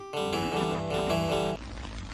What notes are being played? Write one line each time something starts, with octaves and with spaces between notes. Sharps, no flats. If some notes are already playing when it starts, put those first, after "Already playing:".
Already playing: G4
D3 G3
E2 E3 E4
D3 G3
G2
D3 G3
G2 E3 E4
D3 G3